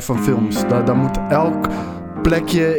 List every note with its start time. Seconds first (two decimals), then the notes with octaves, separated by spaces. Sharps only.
0.15 G#2
0.55 G3 C4 F4
0.95 G2
1.35 D#3 A#3 D#4
1.76 F2
2.16 D#3 G#3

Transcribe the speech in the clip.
van films. Daar, daar moet elk plekje